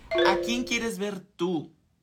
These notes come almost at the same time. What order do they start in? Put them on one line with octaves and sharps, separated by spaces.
E5 F4 B4 C5 D5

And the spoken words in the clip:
a quién quieres ver tú?